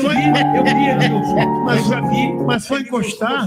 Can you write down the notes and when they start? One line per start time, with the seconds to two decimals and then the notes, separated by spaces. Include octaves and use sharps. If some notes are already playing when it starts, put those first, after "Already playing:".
0.16 D3 G5
0.25 F#5
0.33 G5
0.41 G#5
0.53 F#3 A3
0.66 G#5
0.90 D3 G5
1.15 G#5
1.28 F#3 A3
1.40 A#5
1.65 C#3 A#5
2.03 F3 A#3 G#5
2.40 C#3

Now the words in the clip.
eu vi, eu vi, Edilson. Mas- eu já vi. mas foi encostar?